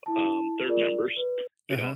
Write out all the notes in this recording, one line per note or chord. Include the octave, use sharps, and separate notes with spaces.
E4 A5
F4 G#4 A#4 D5
B4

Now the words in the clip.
um, third members. You Uh-huh.